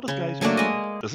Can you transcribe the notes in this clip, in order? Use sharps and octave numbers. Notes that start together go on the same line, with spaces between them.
C#3
F#3 A3 A#3 D4
G#3 D#5